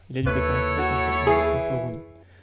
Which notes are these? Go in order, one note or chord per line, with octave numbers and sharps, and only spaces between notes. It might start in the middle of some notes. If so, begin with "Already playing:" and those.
D#2 E4 A4 B4 C#5
F#4
E3 G#4 C7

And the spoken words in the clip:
il a dû déclarer forfait contre, contre Rune.